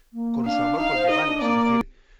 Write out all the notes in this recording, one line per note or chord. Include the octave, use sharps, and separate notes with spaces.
A#3
D4 F5
D#4 F5
C5
D#4 D#5
D4
A#3 D5